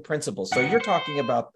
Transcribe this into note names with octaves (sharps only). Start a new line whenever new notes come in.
G#2 D#3 F#5 C#7
C5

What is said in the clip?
principles. So you're talking about